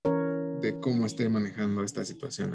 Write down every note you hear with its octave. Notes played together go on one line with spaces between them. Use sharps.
E3 C#4 A#4 C#5